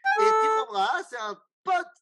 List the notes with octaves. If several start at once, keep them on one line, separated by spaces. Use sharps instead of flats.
G5
G#5
A4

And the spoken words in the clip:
et Tycho Brahe, c'est un pote